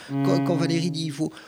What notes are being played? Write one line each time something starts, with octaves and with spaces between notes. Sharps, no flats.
C#3